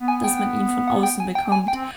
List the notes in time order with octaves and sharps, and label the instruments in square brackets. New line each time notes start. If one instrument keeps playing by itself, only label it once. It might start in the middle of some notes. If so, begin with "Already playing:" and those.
Already playing: [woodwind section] B3
[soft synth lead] G#5
G5
F#5
G5
G#5
G5
G#5
G5
[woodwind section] C4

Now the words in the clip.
dass man ihn von außen bekommt.